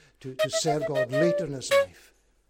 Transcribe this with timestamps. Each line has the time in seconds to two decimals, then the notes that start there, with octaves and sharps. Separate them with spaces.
0.39 D#5
0.53 E5
0.67 F5
0.81 E5
0.95 D#5
1.13 D#5
1.23 D5
1.71 C#5